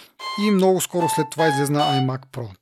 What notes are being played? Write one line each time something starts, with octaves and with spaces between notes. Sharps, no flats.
C6
A5
G#5
F#5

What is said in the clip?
и много скоро след това излезна iMac Pro.